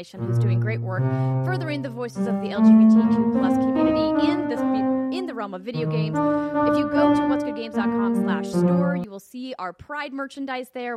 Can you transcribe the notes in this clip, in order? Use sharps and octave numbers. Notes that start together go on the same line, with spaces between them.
A#2
C3
G3
A3
A#3
C4
D#4
D4
C4
D#3
D4
D4
D4
A#3
G3
F3